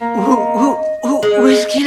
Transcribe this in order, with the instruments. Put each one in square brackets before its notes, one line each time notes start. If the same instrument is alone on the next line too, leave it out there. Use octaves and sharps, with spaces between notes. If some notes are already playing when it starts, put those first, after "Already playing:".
Already playing: [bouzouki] A#3
[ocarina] D#5
[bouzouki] G#3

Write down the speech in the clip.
Où, où, où, où est-ce qu'il